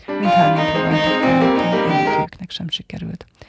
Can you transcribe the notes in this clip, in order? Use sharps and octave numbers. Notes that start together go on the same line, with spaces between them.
G3 D4
A#2 F4
G3 D4
D#3 D#4
G#3 C4
D#3 D#4
G#3 C4
A#2 C4
G3 A#3
A#2 D#4
G3 A#3
D3 G4
G#3 D#4 A#4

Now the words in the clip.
Mindhárman próbáltak felejteni, egyikőknek sem sikerült.